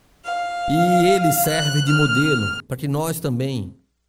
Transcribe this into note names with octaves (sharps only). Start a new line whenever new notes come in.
F5
F#6
F6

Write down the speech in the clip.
E ele serve de modelo para que nós também